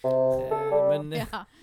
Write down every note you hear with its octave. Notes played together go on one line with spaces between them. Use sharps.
C3
A4
G3